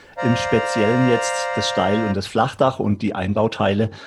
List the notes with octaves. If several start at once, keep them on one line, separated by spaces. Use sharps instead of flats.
C5 D5 F5 A#5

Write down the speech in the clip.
im Speziellen jetzt das Steil- und das Flachdach und die Einbauteile,